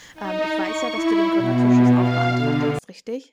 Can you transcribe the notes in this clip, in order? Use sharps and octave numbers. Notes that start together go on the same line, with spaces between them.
D#4
C#6
E4
B2
F5
D3